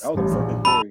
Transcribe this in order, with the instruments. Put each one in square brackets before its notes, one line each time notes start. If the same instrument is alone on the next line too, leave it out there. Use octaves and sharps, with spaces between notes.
[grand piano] A1 G2
A#1
[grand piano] A5 E6 D#7 [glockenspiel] B5